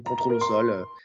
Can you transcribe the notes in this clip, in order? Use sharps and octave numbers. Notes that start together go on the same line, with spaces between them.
A#5
A#5
A#4
C6